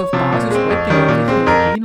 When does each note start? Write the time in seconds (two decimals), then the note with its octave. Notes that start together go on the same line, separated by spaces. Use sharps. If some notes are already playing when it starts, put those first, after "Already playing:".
Already playing: C#5
0.13 C3 F3
0.32 A#2
0.51 G#3 C4
0.70 F2
0.90 D#3 G3 C#4
1.08 A#2
1.28 G#3 C4
1.47 F2 A#4